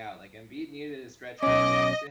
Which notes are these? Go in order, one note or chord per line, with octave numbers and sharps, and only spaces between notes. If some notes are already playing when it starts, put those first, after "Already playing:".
B1 C#4 D#5 D6